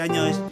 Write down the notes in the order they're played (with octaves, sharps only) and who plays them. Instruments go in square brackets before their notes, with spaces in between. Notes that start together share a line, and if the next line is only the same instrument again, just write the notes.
[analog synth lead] A#2 [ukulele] G4
[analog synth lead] G3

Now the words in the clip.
año es.